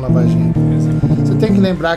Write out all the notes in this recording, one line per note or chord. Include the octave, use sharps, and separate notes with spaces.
A#2 E3
A#2 D#3
A#2 D3
D#3
D3
A#2 G3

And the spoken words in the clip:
lavagem. Você tem que lembrar